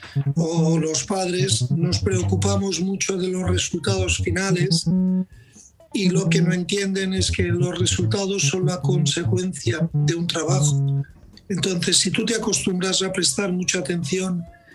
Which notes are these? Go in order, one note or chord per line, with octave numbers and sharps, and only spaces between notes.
C#3
C#3
E3
E3
C#3
A2
B2
C#3
D3
G2
F#2
A2
G2
F#2
A2
F#2
E2
F#2
F#2
E3
D3
E3
E3
F#3
F#3
E3
E3
F#2
E2
F#2
A2
C#3
A2
F#2
A2
C#3
D3
C#3
D3
C#3
A2
A2
E3
D3
C#3
D3
C#3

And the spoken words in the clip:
o los padres nos preocupamos mucho de los resultados finales y lo que no entienden es que los resultados son la consecuencia de un trabajo. Entonces, si tú te acostumbras a prestar mucha atención